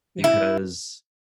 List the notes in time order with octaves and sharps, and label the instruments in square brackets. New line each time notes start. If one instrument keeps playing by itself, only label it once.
[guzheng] E4